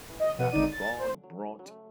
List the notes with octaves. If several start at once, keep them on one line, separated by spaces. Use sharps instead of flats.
D#5
B2 B3 F#5 D#7
G#1 D3 D#4 D5 D#7
A6
C5